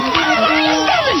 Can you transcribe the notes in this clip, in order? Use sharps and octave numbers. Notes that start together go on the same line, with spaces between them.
C4
E4
D#4
A3
D#4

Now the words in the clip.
Everybody gets Stedman.